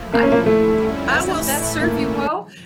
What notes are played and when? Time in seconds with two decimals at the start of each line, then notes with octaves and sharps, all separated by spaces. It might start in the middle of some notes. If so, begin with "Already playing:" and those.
Already playing: A#2 F3 A3 E4
0.14 A#3
0.23 C#4
0.32 A#3
0.46 F2 D3 G3 A3 C#4 E4
1.14 A2 E3 A3 E4
1.81 D3 A3 A#3 C#4